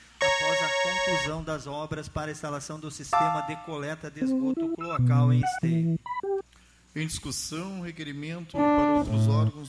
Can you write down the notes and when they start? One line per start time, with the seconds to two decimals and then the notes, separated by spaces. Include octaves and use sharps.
0.21 C#5 A#5 C#6
3.13 F5 A5 D6 E6
4.21 C4
4.57 E4
4.81 E6
4.99 B2
5.43 F#5
5.63 E3
6.06 B5
6.23 G4
8.56 D4
9.06 A2